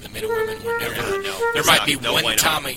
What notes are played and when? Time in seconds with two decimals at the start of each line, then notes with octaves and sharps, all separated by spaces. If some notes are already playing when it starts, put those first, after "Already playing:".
0.21 A4
0.28 A#4
0.35 A4
0.64 A#4
1.07 G4
1.39 A#4